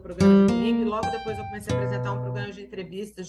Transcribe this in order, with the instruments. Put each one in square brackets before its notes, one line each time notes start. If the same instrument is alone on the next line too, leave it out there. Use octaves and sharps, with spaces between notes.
[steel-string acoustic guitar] G3
A#3
G5
B2